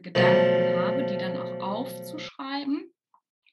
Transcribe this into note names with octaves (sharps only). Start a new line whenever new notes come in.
B1 D#3 F3 A3